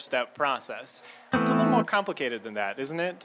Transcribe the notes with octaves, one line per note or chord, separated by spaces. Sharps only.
E3 A3 B3 C4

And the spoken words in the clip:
step process. It's a little more complicated than that, isn't it?